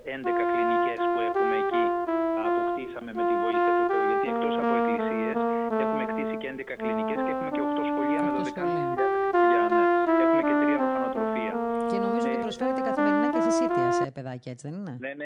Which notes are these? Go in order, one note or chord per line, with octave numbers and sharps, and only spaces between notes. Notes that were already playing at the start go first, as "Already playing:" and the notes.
F4
F4
G4
F4
E4
F4
F4
F4
G4
A#3
A#3
A3
A#3
A3
A3
A3
C4
D4
F4
G4
F4
F4
E4
D4
C4
A3
A#3
C4
D4
E4
F4